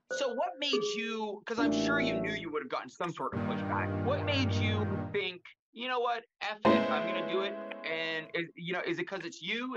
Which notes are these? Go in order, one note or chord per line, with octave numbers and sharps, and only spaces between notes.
C5
G#4
A1 A#2 A3 D4
G2 A#2 D#3
G#3 A3 B3 C#4 E4 C5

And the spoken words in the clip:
So, what made you? Because I'm sure you knew you would have gotten some sort of pushback. What Yeah. made you think? You know what? F it. I'm gonna do it. And is, you know, is it because it's you?